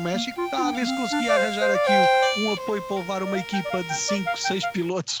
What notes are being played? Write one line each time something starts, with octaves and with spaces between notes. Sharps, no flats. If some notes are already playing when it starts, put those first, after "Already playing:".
Already playing: F5
A#3
F4 G5
F4
D4
F5
A#3
C4
D4
D5
C5
C5
D5
C5 G5
D5
C5
A#4
D5
F5
G5
D5
F5
G5
D5
F5
G5
F5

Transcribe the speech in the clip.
México, estava a ver se conseguia arranjar aqui um apoio para levar uma equipa de 5, 6 pilotos